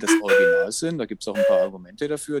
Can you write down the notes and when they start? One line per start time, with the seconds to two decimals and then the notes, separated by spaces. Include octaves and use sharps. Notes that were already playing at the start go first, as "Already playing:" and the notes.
0.07 E4
0.29 B4
1.36 C#5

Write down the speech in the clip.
das Original sind. Da gibt es auch ein paar Argumente dafür.